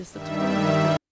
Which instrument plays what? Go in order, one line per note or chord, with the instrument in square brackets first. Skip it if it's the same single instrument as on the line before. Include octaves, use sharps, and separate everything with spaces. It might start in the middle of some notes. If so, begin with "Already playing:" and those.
[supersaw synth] G2 D#3 G3 E5